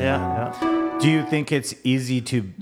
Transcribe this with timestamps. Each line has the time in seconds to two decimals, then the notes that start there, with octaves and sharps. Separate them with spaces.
0.09 B3 D4 F#4
0.62 E4 D5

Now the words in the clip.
Yeah, yeah. Do you think it's easy to